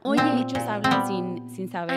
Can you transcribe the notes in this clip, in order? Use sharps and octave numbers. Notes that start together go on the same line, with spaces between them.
A#2 C4
A#2
C4
G3 B3